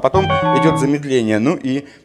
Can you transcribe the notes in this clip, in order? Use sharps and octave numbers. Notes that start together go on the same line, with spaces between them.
F#2 D#3 G3 G5
C#5 F#5 C#6
E3 D#4 A5 C#6
D#3 C#4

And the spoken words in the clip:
потом идет замедление, ну и